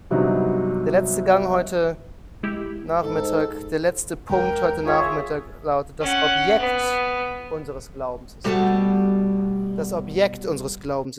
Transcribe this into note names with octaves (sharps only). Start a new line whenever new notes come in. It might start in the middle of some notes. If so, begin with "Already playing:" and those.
G2 C3 F#3 B3 D4 D#4
G#3 E4 G4
G#2 D#4 A4
D#2 D#3 G#3 A#4 G5
F4 G#4 C#5 E5
C#4 F#5
B3
B2 G3 A3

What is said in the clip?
Der letzte Gang heute Nachmittag, der letzte Punkt heute Nachmittag lautet, das Objekt unseres Glaubens ist wichtig. Das Objekt unseres Glaubens